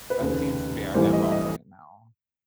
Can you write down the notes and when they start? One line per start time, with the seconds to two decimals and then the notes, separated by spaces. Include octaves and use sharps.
0.10 B4
0.20 F1 D#2 C#3
0.94 A1 A2 E3 G3 A#3 C5
1.13 D#5
1.22 E5
1.32 D#5